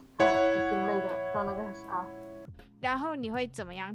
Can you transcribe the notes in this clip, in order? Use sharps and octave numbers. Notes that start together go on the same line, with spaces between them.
E4 C#5 F#5